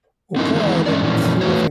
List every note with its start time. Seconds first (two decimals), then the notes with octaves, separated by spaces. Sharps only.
0.36 C4 C#4 D#4 E4 A#4
0.55 D#3 E3 G#3 E4 G#4
0.86 G#3 C#4 D5
1.01 F2 A#2 E3 C#4
1.41 E3 A3 C#4 F#4 B4 C#5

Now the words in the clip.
وكانت هنا في